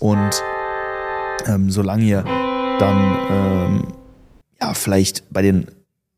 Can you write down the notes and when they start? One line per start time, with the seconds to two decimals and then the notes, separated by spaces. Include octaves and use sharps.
0.13 G4 A4 C5 D#5 G#5 A5
2.25 C4 B4